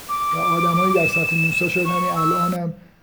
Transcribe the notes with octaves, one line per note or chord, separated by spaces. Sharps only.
D6
E7
C#6
E6